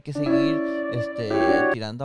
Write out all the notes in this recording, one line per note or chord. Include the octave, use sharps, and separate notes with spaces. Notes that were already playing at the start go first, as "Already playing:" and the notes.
D4
C#4 E4 D5
E4 G4 C#5
G4
D4 F#4